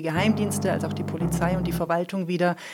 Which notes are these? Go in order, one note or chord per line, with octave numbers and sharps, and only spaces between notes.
G2 D3 G#3
C2 E3 F3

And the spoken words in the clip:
Geheimdienste als auch die Polizei und die Verwaltung wieder